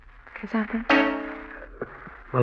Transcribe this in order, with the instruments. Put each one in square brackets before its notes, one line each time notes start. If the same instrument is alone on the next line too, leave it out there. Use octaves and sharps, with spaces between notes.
[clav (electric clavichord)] A3 C#4 D#4 C#5 D#5